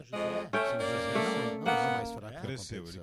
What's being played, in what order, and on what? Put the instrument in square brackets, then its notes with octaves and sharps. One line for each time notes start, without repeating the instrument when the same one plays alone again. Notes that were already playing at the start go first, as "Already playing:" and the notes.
[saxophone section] F2 G#3 D#5
[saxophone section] A3 [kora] C#4 G5
[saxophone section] A#3 D5
[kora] A3
[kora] A#3 [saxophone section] B3 F#5